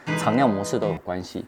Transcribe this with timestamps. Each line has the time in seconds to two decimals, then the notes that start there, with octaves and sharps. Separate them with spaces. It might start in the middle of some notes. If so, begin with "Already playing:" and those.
0.07 E3 G#3 D#4 G#4 B4
0.82 E3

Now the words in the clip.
常亮模式都有关系。